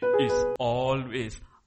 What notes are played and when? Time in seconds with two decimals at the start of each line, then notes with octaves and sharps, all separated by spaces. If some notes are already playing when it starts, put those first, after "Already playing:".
0.02 B4
0.13 G#4
0.29 B4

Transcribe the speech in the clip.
is always